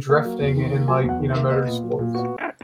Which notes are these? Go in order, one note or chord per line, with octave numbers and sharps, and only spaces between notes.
A#3
F#3
E2
D#3
A#3
F#3 G#5
E2
F#5
D#3
E5
A#3
B3 D#5
A#2
F#3
A#2
B3 F#4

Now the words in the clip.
drifting in like you know motorsports